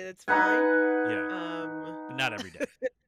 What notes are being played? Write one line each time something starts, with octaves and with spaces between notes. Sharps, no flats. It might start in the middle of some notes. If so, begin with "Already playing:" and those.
D#4 B4 F#5 G#5